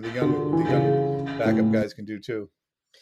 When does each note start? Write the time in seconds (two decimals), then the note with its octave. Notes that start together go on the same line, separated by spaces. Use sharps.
0.22 D3
0.53 E3
0.69 C#3
1.45 A2